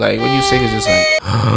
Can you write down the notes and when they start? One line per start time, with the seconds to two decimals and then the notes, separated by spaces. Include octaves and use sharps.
0.19 G4
0.86 D#5 C#7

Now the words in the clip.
Like when you sing, it's just like,